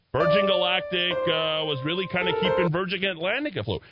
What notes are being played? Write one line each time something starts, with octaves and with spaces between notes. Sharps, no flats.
D5
C5
A4
A#4
C5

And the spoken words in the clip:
Virgin Galactic uh, was really kind of keeping Virgin Atlantic afloat.